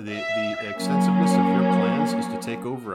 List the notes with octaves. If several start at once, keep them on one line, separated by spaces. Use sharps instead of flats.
E5
F#3 A#3 C#4